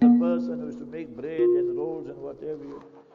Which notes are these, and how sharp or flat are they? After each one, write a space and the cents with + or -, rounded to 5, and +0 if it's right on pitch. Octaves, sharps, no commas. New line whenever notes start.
B3 -35
F4 +30